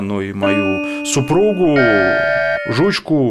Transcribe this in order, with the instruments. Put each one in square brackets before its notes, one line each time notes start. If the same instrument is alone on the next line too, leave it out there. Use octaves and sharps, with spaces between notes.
[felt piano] D4 [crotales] D#7 F7
[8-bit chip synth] G1 E5 G6 [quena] D5 [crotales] F6 A#6 C#7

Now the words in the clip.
но и мою супругу, жучку,